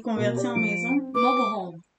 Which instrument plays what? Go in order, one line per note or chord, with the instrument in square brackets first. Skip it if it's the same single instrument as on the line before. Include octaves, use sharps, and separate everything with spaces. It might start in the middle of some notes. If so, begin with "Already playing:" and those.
[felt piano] B2 A#3
G4 D5
[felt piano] F3 [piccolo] D7
[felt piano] C4
[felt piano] B4 [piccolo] D6